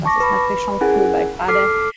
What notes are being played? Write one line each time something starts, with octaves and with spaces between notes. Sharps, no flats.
A5 C#6 D6 A#6
B4 B5
C#4 E4 G#4 A#4 F#5 G#5
A4 D6 F6 B6 C7